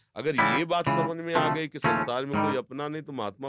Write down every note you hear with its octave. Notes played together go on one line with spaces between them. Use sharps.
C#3 E3 G3 B3 E4
C#2 C#3 E3
D2 C3 F3 A3
D#2 C#3 F3 A3 C#4
G#2 D#3 G3